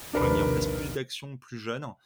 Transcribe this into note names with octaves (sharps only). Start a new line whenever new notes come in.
A#1 D#2 C3 D4 A#4 B4